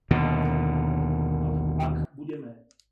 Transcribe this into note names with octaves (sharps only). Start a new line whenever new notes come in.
D#2 B2 D3